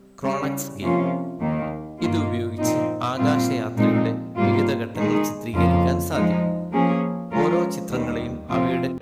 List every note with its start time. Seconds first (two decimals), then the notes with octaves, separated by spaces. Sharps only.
0.23 C#3 G3 C#4
0.82 C3 F3 A#3 C#4 F4
1.40 D#2 D#3 A#3
2.00 G2 D#3 A#3 F4
2.58 A#2 F3 C4 D#4
3.18 A#2 G3 C4 F4
3.77 A#2 F3 G#3 C4 D#4
4.36 G#2 G3 A#3 F4
4.95 D#3 G#3 D#4 G#4
5.54 F2 C#3 F3 A#3 F4
6.13 F3 G#3 D#4
6.72 F3 A#3 C#4 G#4
7.31 F3 G#3 C#4 F4 A#4
7.91 D#2 D#3 G3
8.49 C3 F3 C4 F4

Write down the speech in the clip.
ക്രോണക്സ് ഗെയിം. ഇത് ഉപയോഗിച്ച് ആകാശയാത്രയുടെ വിവിധ ഘട്ടങ്ങൾ ചിത്രീകരിക്കാൻ സാധിക്കും. ഓരോ ചിത്രങ്ങളെയും അവയുടെ